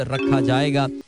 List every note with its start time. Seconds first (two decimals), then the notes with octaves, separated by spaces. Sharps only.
0.15 G4
0.19 C#4
0.23 F4
0.27 C#5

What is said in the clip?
रखा जाएगा।